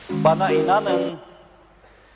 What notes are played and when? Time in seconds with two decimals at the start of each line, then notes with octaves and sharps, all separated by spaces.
0.09 D#3 G#3 C#4 F#4
0.48 C#4 F#4 A#4
0.88 C#4 F#4 B4 D5